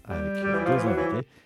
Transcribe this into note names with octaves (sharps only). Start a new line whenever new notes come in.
G3
G3
E3
F3
E3
F#3
E3